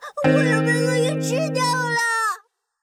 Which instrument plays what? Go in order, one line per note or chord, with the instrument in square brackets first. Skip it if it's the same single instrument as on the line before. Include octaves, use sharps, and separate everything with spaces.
[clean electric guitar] D#3 [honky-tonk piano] C4